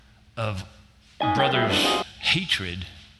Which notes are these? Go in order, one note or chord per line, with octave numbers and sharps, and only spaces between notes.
D#4 G#5
G3 A#4 C#5 F#5 G5
G3 B3 F#4 G#4 B4 E5
F#2 D3 E3 B3 D4
G3 C4 D#4 F4 F#4 G#4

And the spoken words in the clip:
of brother's hatred